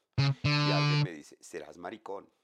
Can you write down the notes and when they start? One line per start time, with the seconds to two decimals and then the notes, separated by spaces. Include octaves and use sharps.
0.18 C#3
0.45 D3